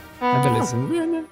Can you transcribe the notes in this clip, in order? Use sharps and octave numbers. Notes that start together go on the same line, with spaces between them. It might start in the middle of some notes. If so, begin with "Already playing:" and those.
B3